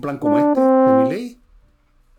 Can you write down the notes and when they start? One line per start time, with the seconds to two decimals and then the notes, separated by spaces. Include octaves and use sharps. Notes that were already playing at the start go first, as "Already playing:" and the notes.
0.23 D4
0.55 C4